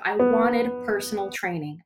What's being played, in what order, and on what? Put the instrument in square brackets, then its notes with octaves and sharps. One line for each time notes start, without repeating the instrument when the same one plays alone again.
[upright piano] B3